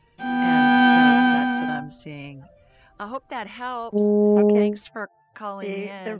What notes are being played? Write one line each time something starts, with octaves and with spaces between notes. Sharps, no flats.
B3 G5
G#3